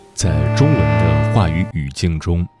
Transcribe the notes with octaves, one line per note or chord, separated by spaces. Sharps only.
A2 D4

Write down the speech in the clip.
在中文的话语语境中，